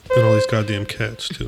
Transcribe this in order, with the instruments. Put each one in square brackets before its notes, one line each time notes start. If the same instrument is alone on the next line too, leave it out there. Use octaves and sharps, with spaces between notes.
[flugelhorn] C5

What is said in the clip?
and all these goddamn cats too.